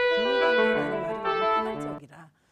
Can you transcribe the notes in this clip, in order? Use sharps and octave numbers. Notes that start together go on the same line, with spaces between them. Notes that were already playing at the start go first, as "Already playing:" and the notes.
Already playing: B4
E4
G4
E4
A3
D3
E4
A3
G4 A4
E4
A3
D3